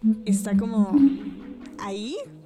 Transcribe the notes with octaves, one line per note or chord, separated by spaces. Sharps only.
A3
G3
G3
G#3
D4
C#4